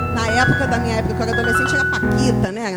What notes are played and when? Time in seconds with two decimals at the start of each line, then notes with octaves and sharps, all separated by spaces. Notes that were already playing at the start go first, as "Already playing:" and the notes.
Already playing: F#1 E2 B2 B3 E6
0.28 F#6
0.40 G#6
0.52 G#6
0.63 E2 B2 F#3
1.33 G#6
1.44 F#6
1.55 E6
1.66 F#6
2.02 B1 B2 G#3 B3